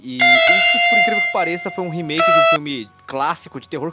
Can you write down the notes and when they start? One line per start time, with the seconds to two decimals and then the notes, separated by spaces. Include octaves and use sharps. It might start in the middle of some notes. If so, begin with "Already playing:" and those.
0.21 F5
0.35 E5
0.47 F5
2.20 E5